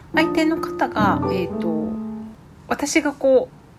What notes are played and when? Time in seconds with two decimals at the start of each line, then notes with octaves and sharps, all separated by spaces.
0.14 F3 D4 D#4 D#6
0.96 F#2 C3 D4 D#4
1.22 G4 A4 B4 A5 D6
1.49 G#3 A3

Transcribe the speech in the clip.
相手の方が、えーと、私がこ